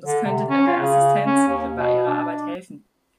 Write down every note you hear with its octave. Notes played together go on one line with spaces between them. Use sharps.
D3
C3
C#4
F4
C#3
C#4
D#2
B2
D4